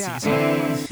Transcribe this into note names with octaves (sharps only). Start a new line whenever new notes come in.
D3 E3 C4 E4